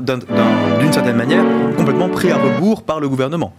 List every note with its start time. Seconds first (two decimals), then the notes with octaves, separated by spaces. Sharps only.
0.30 E3 G#3 B3 D4 D5
0.78 G3 B3 D4
1.26 D3 F#3 A#3 C#4
1.74 F#3 A3 D4
2.22 D3 G3 A#3 C#5